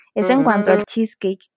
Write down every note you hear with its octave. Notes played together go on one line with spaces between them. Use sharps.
F#3
D#3
G#3
G#3